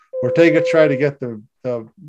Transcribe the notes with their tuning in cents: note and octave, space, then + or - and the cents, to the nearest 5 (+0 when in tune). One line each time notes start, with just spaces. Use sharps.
C5 -40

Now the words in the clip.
Ortega tried to get the, the